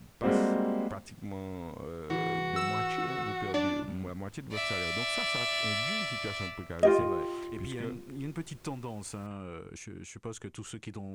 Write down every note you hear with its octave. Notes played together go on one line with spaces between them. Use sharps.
G3 G#3 A#3 C4 F#4
E3 F#4 G#4
E6
D4 D5
D5 E5
F4 G4 D#5